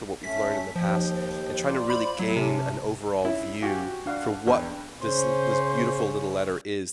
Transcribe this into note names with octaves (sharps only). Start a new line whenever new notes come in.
A3 C#4 B6
D#2 F3 G5
F4 C5 D5
B5
E2 F#3 E4 F#5
C3 C#4 A5
C#4 E4
F#4 G4 F5 G#5 D6
D4 F5 F#5
A4
E2 D4 B4 G5
C#3 C#4 C5 C6